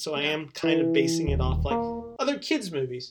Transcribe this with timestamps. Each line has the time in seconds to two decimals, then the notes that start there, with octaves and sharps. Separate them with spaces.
0.63 E3
1.27 D#1
1.71 A#3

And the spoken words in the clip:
So I am kind of basing it off like other kids' movies.